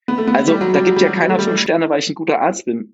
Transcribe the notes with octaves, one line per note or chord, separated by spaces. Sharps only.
B3
A3
B3
G3
F#3
G3
F#3
G3
F#3
A3
G3
A3